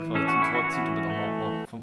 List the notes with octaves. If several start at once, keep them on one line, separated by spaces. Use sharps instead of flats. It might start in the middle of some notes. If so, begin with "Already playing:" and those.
Already playing: E3
C#4 A4
F#4
E4
F#4
E3
A3